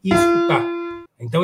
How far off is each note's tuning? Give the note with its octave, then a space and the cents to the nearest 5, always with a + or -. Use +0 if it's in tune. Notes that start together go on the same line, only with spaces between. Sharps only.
F4 -35